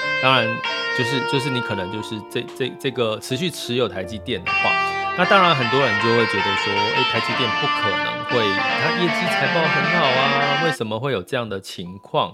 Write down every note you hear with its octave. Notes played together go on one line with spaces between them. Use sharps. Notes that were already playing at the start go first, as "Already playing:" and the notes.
Already playing: C5
A#4
G4
F4
F4
A4
A#4
C5
A#4
A4
A#4
A#4
A4
F4
D#4
D4
D4
C4
A#3
A3
G3
F3
G3
A3
A#3
C4
A#3
C4